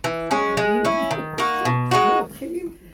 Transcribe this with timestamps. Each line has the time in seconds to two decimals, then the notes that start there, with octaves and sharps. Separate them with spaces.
0.04 E3
0.31 G#3 C#4
0.57 G#3
0.85 C#4 E4
1.11 D#3
1.38 A#3 D#4 F#4
1.65 B2
1.91 G#3 D#4 F#4